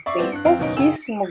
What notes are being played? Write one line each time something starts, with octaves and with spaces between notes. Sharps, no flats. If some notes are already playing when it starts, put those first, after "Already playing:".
D5 E5 C#6 D6 C7
G3 B3 C4 E4 C5 D5
G2 F#6
F2 C4 F5 G5 D7
F#1 D#2 B2 C#4 D#4 D7
F#2 C#3 G#4 G5 E6 E7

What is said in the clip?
tem pouquíssimo